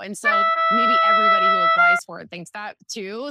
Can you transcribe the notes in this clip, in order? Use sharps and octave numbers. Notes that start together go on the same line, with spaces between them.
D5
E5
E5
F5